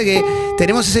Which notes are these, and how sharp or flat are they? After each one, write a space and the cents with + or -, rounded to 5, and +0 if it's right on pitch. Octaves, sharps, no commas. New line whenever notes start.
G4 +45